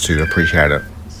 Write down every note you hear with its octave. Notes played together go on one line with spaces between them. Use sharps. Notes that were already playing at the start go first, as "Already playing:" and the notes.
G#6
D7
G6